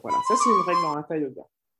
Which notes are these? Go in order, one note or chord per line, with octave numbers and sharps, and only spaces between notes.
B5
C6
D6
C#6
C6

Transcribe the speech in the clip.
Voilà, ça, c'est une règle en Hatha Yoga.